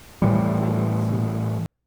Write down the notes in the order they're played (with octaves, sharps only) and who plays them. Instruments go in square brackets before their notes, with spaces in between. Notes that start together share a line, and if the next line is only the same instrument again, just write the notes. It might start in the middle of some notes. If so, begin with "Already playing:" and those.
[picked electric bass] A2 E3 G3